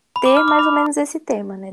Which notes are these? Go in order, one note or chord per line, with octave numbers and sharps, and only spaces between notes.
B5
D6
F6
D6
B5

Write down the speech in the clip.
ter mais ou menos esse tema, né?